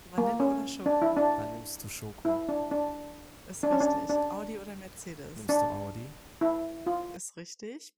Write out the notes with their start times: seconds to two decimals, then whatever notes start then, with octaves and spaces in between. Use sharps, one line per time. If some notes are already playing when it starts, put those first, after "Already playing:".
0.18 A#3
0.40 C#4
0.86 D4
1.02 E4
1.17 D4
2.25 E4
2.49 D4
2.71 D4
3.63 D4
3.72 C#4
3.81 D4
4.09 D4
5.49 D4
6.41 E4
6.87 F4